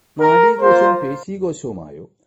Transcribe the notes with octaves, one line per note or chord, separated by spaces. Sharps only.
A#4
A#3 F4 C5